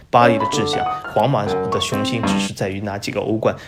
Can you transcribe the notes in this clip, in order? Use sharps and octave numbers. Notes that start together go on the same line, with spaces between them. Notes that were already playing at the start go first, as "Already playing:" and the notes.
C#4
B5
D3
F#5
D#6
F6
F#2
C#6
C4
G2